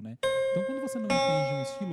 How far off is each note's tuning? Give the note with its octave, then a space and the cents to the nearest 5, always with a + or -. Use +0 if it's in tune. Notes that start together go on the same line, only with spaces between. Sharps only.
C5 +30
C#4 -35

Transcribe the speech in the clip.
né? Então, quando você não entende um estilo,